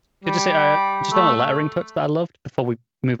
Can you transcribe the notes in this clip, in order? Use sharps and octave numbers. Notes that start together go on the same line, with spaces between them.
G3
A3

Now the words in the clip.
Could you say uh, just on a lettering touch that I loved before we move